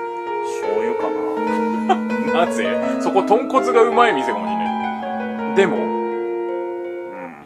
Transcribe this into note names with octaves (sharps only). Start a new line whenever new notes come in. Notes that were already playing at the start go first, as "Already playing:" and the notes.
Already playing: F4 A#4
G#4 A#4
A4 C5
D#4 A4
A3 A#4
B4
A#4
A3
A#3 B4
B4
A4 C#5
D#5
C4 E5
D#4
G4 F5
G5
D#5 G#5
A#5
A3 B5
G#5
F#4 G5
G5
F#5
A3 C#5
B4
A3 A#4
A4
F4 A#4
F4
C5
C5